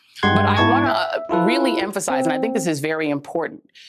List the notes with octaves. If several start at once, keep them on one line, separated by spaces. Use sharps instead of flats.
G2 G#3 G4 F#5 C6 G#6
G#2 B3 E4 A5 C#6 G#6
E5
E4 F4 A4 B4
C4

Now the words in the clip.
But I want to really emphasize, and I think this is very important,